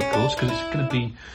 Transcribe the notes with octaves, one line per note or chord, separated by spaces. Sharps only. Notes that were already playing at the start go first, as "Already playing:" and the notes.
C#4
D4
E4
E4
D4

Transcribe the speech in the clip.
of course, because it's going to be